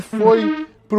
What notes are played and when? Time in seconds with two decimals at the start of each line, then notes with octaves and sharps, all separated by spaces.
0.13 A3
0.19 G#3
0.25 F#3
0.31 F4
0.37 D#4